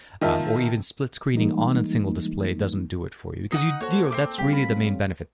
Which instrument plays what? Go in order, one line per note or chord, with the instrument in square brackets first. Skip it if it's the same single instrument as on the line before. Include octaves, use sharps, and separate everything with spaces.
[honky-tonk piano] D#3 D#4 F4 E5 A5
[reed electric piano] E3 G3 G#3 A#3 D#4
[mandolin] D#4 F#5 D#6
[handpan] A#3 A4 C5 [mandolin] F#4 C#5
[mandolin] C4 E4 D6
[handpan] G3 C4 F5 [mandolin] G4
[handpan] C4 [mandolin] B5
[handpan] G3 C#4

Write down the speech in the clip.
um, or even split screening on a single display doesn't do it for you, because you, you know that's really the main benefit.